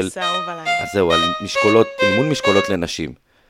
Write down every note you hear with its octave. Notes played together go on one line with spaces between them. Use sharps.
D#5
F5
D#5
C#5
C5
C#5